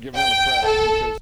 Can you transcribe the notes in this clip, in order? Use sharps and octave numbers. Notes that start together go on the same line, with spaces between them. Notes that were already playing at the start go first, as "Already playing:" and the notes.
G5
A4